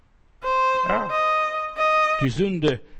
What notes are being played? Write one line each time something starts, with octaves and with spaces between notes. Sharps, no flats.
C5
D#5
D#5